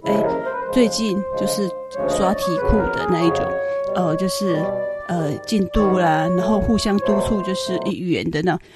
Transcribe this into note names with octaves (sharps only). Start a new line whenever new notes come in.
D#2 C#3 F3 G#3 E4
A#4
C5
B4
C5
D#2 C#3 F3 G#3
D2 C#3 F3 G#3
D2 C#3 F3 G#3 C#5
D#5
C#5
D5
C#5
F2 C#3 F#3 B4
A#4
G#4
F2 C#3 F#3 C#5
B2 G3
B2 G3 D5
G#2 D#3 G3
G#2 D#3 G3 C#5
B2 F#3 A3
B2 F#3 A3 C5
B2 F#3 A3